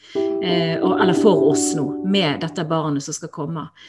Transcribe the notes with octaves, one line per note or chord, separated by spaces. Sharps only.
E4 G4
E4 G4
D4 F#4
E4 G4
D4 F#4
E4 G4
D4 F#4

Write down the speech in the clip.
Eh, og, eller for oss nå, med dette barnet som skal komme.